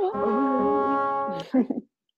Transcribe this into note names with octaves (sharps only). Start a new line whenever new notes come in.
G#3 C#4
G#3